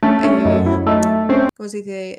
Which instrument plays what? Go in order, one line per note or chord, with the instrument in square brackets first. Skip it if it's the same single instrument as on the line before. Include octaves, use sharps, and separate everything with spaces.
[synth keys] A3 [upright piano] C#4
[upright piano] C#4
[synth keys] F#2 [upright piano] D#4
[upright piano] E4
[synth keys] A3 [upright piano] D#4
[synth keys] C4 [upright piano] C#4